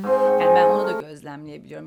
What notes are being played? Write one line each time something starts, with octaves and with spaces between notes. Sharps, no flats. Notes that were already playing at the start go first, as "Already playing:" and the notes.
G#2 C4
G#2 F#5 G5 C#6
C4 G#4 E5
A3 C#6
A#4